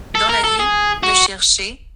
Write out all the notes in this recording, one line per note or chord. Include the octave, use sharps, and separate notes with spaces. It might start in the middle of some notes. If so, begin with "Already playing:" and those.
A4
A#4
A4
G#4
F#4